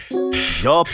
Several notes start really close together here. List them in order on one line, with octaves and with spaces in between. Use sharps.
C4 F#4 C#5